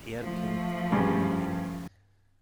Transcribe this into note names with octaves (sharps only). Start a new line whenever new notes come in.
F3 A3
G2 C#3